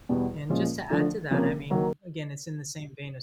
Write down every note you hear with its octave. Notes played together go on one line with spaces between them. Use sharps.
E2 B2 G3 B3
A#2 F3 G#3 C#4 F4
D3 F3 A3 D4
C3 F3 A#3 C#4
D#3 F#3 A#3